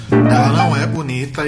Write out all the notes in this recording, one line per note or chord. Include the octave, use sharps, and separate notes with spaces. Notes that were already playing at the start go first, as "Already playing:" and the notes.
A#2 A3 D4 G4
D#5
F#5
G5